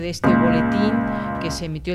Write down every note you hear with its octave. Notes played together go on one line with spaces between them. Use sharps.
C#2 A#2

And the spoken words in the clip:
de este boletín que se emitió